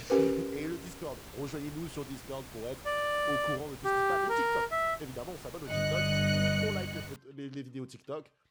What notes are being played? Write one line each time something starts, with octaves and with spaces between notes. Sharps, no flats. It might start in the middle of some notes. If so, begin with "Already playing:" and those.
C#4 G4 A#4 B4
D5
G4
A#4
E5
G1 G2 D#5 F#6 C#7